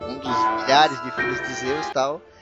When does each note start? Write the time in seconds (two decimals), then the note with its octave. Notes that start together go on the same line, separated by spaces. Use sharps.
0.01 A4 D5
0.26 E3 D4 E4 F#5
0.60 E6 F6
1.18 G6 A#6 D7
1.44 G5
1.64 F4 G4 G#4